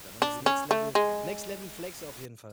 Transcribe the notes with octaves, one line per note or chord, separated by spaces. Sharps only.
D4
C#4
A3
G#3